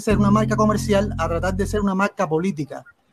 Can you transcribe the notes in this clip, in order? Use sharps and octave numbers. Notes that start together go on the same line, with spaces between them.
F1 C4